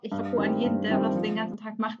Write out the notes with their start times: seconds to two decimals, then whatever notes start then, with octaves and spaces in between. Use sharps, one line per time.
0.12 G2
0.37 D#3 G3 C4
0.63 G2
0.89 D#3 G3 C4
1.15 F3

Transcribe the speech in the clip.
Ich Chapeau an jeden, der was den ganzen Tag macht.